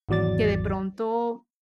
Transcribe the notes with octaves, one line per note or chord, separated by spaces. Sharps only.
G#1 E2 F#3 D5 A6